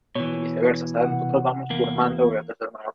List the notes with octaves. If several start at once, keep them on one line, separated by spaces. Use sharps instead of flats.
B2 E3 C#5
C3 F#5
E2 A#3